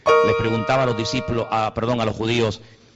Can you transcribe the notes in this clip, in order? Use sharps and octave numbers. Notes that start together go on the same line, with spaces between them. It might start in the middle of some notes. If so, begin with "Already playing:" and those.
A#4 D#5 C#6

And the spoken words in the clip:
les preguntaba a los discípulos, a, perdón, a los judíos,